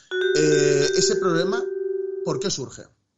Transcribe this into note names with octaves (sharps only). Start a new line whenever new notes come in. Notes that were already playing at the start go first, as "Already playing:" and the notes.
F#4
G4
G4
G4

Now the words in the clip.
eh, ese problema, ¿por qué surge?